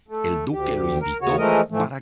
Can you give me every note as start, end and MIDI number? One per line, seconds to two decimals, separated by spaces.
0.08 0.45 57
0.52 0.99 38
0.52 0.99 67
1.01 1.17 70
1.21 1.36 39
1.21 1.36 49
1.21 1.36 66
1.21 1.36 73
1.37 1.61 52
1.37 1.61 53
1.37 1.61 56
1.37 1.61 57
1.37 1.61 70
1.37 1.61 75
1.71 1.83 45
1.71 1.83 52
1.71 1.83 53
1.71 1.83 57